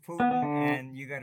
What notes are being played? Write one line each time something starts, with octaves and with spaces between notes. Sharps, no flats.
B3
B3
D3